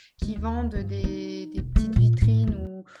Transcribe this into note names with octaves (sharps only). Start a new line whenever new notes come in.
G#3
D#2
G2
D#4
E1
A3
A#2
A2
E2